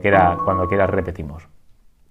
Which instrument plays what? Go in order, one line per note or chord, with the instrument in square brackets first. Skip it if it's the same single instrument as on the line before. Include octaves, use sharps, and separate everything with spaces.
[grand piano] E3 [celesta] C#6
[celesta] C#6